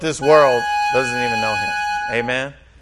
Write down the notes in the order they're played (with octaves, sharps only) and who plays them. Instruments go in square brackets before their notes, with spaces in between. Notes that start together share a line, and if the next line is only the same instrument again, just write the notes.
[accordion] G#5 F#6